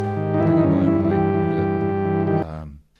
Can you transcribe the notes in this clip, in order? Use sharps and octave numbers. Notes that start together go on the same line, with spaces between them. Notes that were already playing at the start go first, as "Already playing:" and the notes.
Already playing: G#2 G4
D#3
D#4
E3 E4
D#4
G2 C#4
G2 E4
E4
E3 G4
E3
G2
G2
E3
D#3 G4